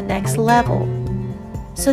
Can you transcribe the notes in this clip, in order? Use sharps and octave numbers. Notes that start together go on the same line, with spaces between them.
C3
D3
B2